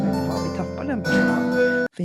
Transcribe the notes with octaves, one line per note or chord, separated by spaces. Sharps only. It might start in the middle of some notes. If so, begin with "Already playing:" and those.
Already playing: F2 C3 G3
A5
D5
C5
G2 E3 B3 D4 B4
A4
B4